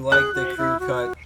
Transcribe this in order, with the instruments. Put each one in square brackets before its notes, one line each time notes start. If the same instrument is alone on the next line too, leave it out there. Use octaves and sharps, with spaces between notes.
[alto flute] G#4 [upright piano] F#6
[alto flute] F#4
E4
F#4